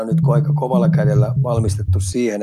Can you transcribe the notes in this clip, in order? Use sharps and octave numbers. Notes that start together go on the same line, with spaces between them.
E3
C#3
D3
F#3
E3
D3
C#3
B2
C#3
A2
G2
F#2